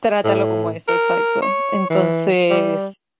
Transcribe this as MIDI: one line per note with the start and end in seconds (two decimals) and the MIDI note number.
0.24 0.71 45
0.88 1.41 70
1.42 1.86 73
1.90 2.28 52
2.50 2.86 55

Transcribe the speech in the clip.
Trátalo como eso, exacto. Entonces,